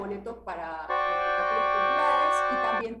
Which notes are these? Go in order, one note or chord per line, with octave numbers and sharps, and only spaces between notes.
F#4 C5 D5 G5 C#6